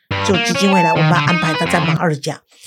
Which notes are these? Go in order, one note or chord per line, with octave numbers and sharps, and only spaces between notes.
G2
A#3
C#4
A5
D#3
D3
D#4
B4
F2
E3